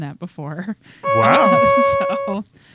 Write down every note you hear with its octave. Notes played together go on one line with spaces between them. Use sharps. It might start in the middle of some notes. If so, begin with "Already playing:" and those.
C#5